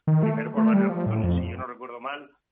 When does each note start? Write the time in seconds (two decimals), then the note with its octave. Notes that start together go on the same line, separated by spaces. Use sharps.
0.07 D#3
0.23 A3
0.57 A3
0.74 G3
0.90 F3
1.06 A2
1.23 F2